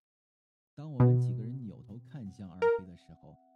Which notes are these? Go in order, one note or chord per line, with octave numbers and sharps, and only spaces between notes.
B2
A#4